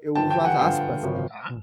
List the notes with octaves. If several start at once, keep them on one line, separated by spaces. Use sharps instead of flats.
G2 D3 F3 G5 A5
G5 A5
F#5 G#5
G2 D3 F3 F5 G5
G#1 F#2 C#3 F3